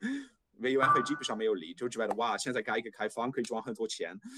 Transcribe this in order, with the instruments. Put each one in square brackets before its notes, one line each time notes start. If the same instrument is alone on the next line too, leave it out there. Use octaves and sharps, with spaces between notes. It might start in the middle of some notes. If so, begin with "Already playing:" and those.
[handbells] D6 E6 F#6